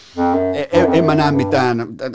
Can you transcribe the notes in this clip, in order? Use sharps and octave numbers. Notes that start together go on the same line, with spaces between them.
F2
F#2
G2
F#2
F2
F#2
G2
G#2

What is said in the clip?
en, en mä näe mitään,